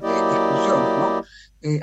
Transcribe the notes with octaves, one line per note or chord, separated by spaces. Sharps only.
F#3 A#3 E4 G4 D5 D#5